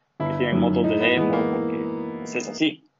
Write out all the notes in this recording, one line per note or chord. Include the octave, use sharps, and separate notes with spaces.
G1 E4
F#2 D#3 F#3
A2 D#4
B3
E3 G#3 B3
A#3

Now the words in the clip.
que tienen motos de demo porque, o sea, es así.